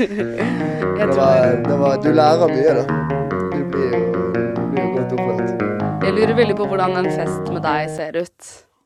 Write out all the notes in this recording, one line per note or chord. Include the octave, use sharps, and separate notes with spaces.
A#2
A#1
D#3
F#2
F#2
G#1
A#2
A#1
G#3
B2
G#3
D#3
C#3
D#2
C#3
F#2
F3
F#2
F3
F#2
A#2
A#1
F#3
B2
F#3
A#2
G#2
G#1
F#2
G#1
G#3
C#3
F#3
D#3
F#2
G#1
D#3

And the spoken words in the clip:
Det, var, det var Du lærer mye, da. Du blir jo, du blir jo godt opplært. Jeg lurer veldig på hvordan en fest med deg ser ut.